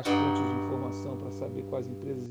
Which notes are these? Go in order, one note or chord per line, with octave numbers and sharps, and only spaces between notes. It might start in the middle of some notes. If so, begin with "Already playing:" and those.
G2 G3 D#4 F#4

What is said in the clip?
as fontes de informação para saber quais empresas